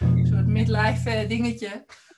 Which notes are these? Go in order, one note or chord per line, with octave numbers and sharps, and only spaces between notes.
F2 B2 F3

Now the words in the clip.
Een soort midlife dingetje.